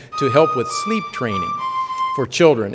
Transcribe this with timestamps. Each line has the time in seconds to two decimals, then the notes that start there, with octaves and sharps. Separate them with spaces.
0.13 D#6
0.71 D6
1.29 D6
1.59 C6
1.87 C6